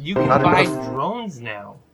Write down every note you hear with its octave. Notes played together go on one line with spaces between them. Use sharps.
C3 D#3 C5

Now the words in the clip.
You can Not buy enough. drones now.